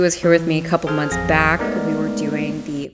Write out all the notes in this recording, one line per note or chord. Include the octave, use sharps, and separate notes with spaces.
E3
G#4 A4 C5 G#5 F6
A1 F2 G#4 A#6
G#3 A3 B3 D#4 A#4 D5